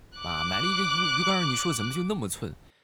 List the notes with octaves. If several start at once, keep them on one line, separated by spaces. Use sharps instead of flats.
D6 F#6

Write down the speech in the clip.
啊，买了一个鱼鱼竿你说怎么就那么寸？